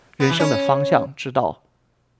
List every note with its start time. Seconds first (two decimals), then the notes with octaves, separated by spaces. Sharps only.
0.20 B3
0.30 E3
0.40 C#4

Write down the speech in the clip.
人生的方向，知道